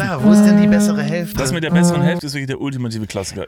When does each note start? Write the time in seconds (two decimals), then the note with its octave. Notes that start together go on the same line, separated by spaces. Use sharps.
0.21 G#3
1.70 F3